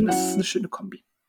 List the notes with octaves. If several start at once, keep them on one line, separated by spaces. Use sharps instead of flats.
F#3 C#4 E4 F#5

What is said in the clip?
Und das ist eine schöne Kombi.